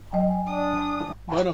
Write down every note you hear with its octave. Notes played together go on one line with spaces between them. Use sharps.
F#3 D#5 G5 G#5
D4 D#6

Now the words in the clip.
Bueno,